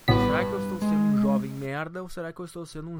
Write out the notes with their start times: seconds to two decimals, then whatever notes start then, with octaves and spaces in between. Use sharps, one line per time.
0.08 A1 G2 B2 B4 B6
0.82 G#3